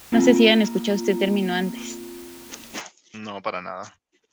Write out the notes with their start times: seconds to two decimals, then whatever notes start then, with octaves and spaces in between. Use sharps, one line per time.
0.12 A#3 C4 F4 A#5